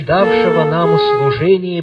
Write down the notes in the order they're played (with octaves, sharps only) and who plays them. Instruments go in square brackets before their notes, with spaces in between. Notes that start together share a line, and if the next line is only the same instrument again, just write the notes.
[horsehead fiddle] A#3 A4
G#4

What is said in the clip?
давшего нам служение